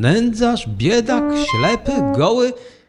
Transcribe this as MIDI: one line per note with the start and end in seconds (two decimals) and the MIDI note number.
1.10 1.43 62
1.48 1.72 84
1.86 2.13 61